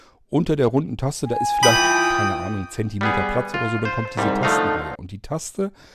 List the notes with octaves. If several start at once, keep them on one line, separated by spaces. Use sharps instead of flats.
G#5
E3 F4 G5 B5 D#6
G3 B3 G#4
F4
C5
C2 G#2 G3
D3 F3 A3 D#4 F5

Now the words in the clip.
unter der runden Taste, da ist vielleicht, keine Ahnung, Zentimeter Platz oder so, dann kommt diese Tastenreihe. Und die Taste,